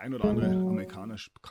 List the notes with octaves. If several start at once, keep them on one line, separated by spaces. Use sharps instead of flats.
G#3
A#2
F#3